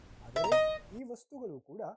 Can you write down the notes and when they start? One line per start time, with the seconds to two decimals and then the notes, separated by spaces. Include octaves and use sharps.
0.36 E5
0.44 A#5
0.52 D#5